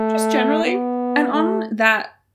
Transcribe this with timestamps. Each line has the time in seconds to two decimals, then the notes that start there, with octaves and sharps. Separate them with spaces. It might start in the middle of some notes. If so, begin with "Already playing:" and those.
Already playing: A3
0.65 B3
1.33 A3